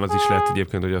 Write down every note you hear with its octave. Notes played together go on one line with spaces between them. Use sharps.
G#4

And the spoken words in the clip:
az is lehet egyébként, hogy a